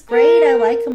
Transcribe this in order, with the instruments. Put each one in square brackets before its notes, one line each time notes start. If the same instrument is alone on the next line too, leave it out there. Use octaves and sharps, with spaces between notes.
[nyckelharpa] A#4